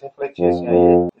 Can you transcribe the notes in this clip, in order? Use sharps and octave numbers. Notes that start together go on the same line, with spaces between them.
F2
F2